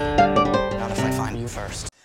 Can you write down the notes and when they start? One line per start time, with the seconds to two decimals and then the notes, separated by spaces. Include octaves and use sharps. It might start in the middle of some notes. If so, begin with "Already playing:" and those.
Already playing: D3
0.18 G3 F5
0.36 D5
0.45 G3
0.54 C5
0.71 G3
0.98 C3